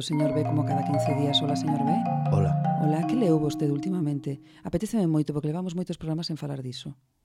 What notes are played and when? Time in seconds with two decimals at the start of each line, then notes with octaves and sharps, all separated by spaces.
0.13 C4
0.20 D#5
0.32 A#2
0.45 F5
0.52 A#2
0.71 F3 G5
0.83 F5
0.90 A#2 D#5
1.06 C4 F5
1.29 C4
1.48 F3 F5
1.67 A#3 G#5
1.87 F3 G5
2.06 D3 F5
2.26 D3 F5
2.45 F3
2.65 F3 G5
2.83 F3
3.03 D#4 F5
3.22 D#4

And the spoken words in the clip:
señor B como cada 15 días. Hola, señor B. Hola. Hola, que leu vostede últimamente? Apetéceme moito porque levamos moitos programas en falar diso.